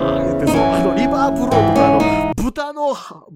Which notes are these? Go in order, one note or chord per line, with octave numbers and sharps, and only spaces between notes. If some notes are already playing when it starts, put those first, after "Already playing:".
Already playing: E2 C#3 E3 C5
D#4
F#2 E3 C#4
G#2 E3 C4
C#4
D#4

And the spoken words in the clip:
ーン言って、そう、あの、リバーブローとか、あの、豚の、